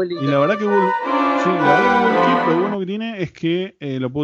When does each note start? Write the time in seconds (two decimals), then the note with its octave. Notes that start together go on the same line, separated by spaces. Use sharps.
0.16 D5
0.67 B4 A#5
1.03 C#4 D4 E4 F4 C5 D5
1.62 G3 G4 B4 F#5 G5
2.07 F3 B3 D4 A4 B5
2.40 E3